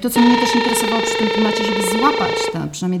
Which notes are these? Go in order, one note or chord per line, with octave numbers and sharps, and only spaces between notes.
A4 A#4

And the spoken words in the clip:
to, co mnie też interesowało przy tym temacie, żeby złapać ten, przynajmniej